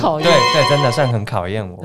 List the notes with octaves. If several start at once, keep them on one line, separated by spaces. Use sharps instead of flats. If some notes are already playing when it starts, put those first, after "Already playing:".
F#4 B4 C6 C7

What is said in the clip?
考验，对对，真的算很考验我。